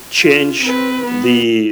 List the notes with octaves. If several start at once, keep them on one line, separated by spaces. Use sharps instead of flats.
F4
C4 B4
B3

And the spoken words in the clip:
change the